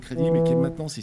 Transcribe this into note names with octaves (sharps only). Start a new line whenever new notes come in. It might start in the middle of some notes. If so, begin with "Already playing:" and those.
E3